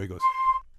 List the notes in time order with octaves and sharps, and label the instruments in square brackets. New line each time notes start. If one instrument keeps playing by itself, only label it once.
[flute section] C6